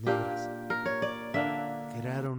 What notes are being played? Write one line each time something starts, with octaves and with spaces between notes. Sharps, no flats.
A#2 A#3 D4 G4
A#4
C#5
D5
D3 A#3 D4 E5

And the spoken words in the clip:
negras. Crearon